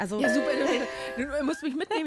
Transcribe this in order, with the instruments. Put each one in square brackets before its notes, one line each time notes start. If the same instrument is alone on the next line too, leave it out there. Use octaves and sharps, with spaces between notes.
[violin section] E4 G4 C5 [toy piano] D#5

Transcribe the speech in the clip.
Also ja, super. Du, du musst mich mitnehmen.